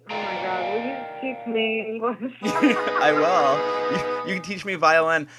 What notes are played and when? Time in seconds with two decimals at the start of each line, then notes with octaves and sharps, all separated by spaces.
0.10 A#4 D5 D#5 F5 G5 A#5
2.44 B3 D#4 G#4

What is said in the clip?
Oh my God. Will you teach me English? I will. You you can teach me violin.